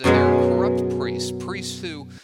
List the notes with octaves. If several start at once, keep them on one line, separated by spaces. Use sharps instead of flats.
F#2 B2 F#3 G#3 B3